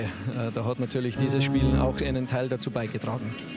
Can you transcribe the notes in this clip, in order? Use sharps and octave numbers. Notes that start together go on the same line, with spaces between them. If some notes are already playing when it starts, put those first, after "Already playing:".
C#3
C#2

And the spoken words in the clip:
Äh, da hat natürlich dieses Spiel auch einen Teil dazu beigetragen.